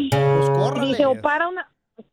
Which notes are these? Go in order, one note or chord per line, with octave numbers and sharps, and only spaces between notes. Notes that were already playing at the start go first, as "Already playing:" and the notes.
C#3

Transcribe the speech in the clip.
Pues córrale. dije o para una